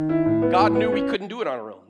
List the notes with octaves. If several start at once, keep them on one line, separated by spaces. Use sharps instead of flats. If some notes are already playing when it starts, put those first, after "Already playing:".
Already playing: D#3
E4
A2
B3
A2
B3
C#4